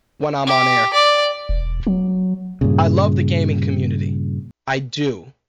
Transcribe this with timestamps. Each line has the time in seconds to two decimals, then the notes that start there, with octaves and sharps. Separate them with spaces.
0.46 G4
0.93 D5
1.49 E1
1.87 F#3
2.61 G2 A#2 C#3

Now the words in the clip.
when I'm on air. I love the gaming community. I do.